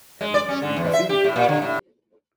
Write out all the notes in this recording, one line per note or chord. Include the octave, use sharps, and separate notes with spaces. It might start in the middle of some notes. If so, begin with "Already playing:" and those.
G#3
D5
C#4
D3
E2
E5
G4
A2
A#2
D3
A2